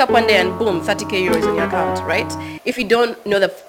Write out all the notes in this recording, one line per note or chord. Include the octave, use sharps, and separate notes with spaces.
F#2 A3 A4
F#2
D#3
F#2
G#3 A3 A4
G#3 G#4
F#2 G3 G4
F#3 F#4
F#2
D#3